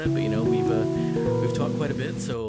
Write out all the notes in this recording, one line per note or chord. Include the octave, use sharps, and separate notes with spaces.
C#3 E4
E3 A#3
F#4
C#3 E4
E3 A#3
A#4
A#2 B4
G3 B3
A#2
G3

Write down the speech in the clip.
it. But you know, we've uh, we've talked quite a bit, so